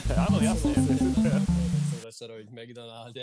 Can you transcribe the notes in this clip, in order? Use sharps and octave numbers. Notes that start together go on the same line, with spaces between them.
A1
F3
G2 D3 G3
A3
A1
D4
G2 D3 C4
C4
D2 C4
A3
D3
G3
D2 F3
D3